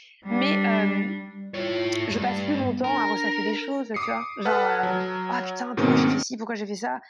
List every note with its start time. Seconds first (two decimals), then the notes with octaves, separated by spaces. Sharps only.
0.25 G3 D4
1.29 G3
1.54 E4 F4 C#5
2.11 G2 A3
2.55 B3
2.84 D4 A#4
3.94 D6 D#6 C7 C#7
4.45 A4 B4 F#5 A5 F6
4.83 F#3
5.77 G#2 B2 D#3 A#3 C4 C#4